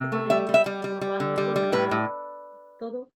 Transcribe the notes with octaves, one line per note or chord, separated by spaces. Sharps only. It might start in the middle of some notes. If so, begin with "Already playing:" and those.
Already playing: C3
A3
G3 E5
G3
E5
G3
G3
G3
D3
G3
G3
A2 B4
A2